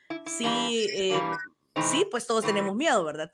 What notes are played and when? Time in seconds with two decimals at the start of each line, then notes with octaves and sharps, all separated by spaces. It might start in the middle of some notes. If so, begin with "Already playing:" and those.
0.10 E4
0.26 E4
0.43 E3 G3 A#3 D4
1.09 E3 G3 A#3 D4
1.76 C3 E3 A3 C4 D#4
2.42 C3 E3 A3 C4